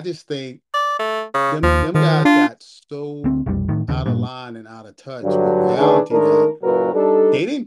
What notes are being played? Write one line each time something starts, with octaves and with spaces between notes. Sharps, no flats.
D5
A3
C#3
D#2 F3
D#3 F3
D4 F4
D2 C4
F1 B1 F2 G3
A2 D#3
D#2 C#3
G2 A#2
G2 D3 F#3
D#3 A3 C#4 D4 G#4 B4
D#3 G#3 A3 D4 A#4
F#1 A#2 F#3 F#4 A#4 B4
G3 D4 D#4 A4